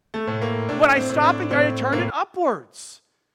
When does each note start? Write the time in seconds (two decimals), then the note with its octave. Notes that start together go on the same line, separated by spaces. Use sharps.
0.14 A3
0.27 A2
0.42 A#3
0.69 A2 D4
0.96 C4
1.10 A2
1.24 D4
1.51 A2 C4
1.92 A2 A#3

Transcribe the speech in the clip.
When I stop and I turned it upwards.